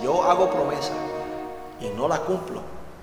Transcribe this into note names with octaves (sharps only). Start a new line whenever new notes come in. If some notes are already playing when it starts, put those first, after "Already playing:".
Already playing: A#3 D#4 F#4
C#5
B4
A#4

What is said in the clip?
yo hago promesa y no la cumplo,